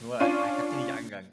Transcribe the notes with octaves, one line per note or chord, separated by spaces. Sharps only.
C#4 D4 F4 D#7